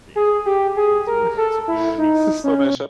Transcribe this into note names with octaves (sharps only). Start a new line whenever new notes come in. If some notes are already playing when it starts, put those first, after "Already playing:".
G#4
G4
G#4
A#4
A4
E4
D#4
C#4